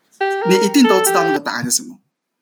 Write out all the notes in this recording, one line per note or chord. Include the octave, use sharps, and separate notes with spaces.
G4
A#4
A4
G4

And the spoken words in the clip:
你一定都知道那个答案是什么。